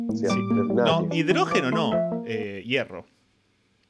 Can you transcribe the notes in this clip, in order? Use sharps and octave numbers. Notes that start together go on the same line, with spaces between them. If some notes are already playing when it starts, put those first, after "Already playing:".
Already playing: A#3
A2
G3 D6
A#3
G3
E3
D4
E3
F3 D6
A3 C6
F3 E5
A#3